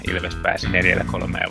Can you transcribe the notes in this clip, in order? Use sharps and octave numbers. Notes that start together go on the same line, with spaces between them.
E2
A#1 F#2 A2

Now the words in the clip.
Ilves pääsi neljällä kolmea